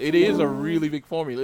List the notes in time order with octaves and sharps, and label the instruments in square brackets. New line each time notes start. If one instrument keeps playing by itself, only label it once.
[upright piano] D#4
D#3
E3
D4
G#3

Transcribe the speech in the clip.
It is a really big formula.